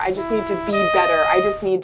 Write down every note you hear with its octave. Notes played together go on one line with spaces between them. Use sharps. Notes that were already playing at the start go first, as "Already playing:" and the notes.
E4
D#5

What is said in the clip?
I just need to be better. I just need